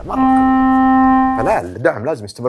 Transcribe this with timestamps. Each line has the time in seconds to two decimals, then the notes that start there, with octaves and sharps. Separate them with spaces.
0.12 C4